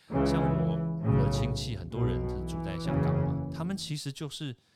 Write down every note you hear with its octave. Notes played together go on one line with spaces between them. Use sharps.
C#2 C#3 E3
B1 A2 C#3
B1 B2
E3
F#1 E2 C#3